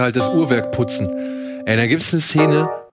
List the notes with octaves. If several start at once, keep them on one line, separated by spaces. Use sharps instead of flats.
C4 D5
F#4 G#4 A#4 D5 D#5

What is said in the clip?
halt das Uhrwerk putzen. Ey, da gibt's eine Szene,